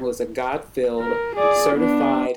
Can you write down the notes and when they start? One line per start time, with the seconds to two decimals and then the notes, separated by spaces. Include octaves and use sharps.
1.00 A#4
1.35 G#4 D5
1.75 B3 D4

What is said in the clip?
who is a God filled, certified